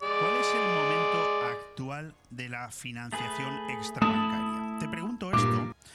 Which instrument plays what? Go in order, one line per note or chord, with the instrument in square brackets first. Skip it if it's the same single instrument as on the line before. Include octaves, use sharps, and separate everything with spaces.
[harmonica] G#3 D5
[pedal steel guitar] A3 G#4 B4
[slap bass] A3 [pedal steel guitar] E4 A5 [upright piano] D#6
[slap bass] G2 A#2 [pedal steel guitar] A#3 [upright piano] D6